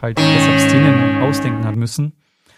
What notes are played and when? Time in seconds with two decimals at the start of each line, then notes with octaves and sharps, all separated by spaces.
0.17 G#2 D#3 C#4